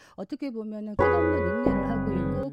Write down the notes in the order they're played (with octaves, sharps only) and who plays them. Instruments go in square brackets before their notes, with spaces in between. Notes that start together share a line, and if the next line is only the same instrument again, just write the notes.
[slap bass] F2 [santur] G#4 B4 C#5
[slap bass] F#1 G3 C4